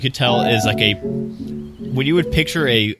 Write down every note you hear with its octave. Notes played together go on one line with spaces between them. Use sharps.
C#3 F#3 A3 G5
F#5
E5
F#5
D2 E5
C#3 F#3 A3
D2
C#3 F#3 A3
D2 B4
C#3 F#3 A3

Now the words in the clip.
could tell is like a when you would picture a